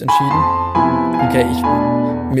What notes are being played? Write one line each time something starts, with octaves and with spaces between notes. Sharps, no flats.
G#5 B5
F2 A5 C6
C3 F3 B3 E4 G#5 B5
G#5
E2 F5 A5
A5
B2 A3 D4 G#5 B5
E2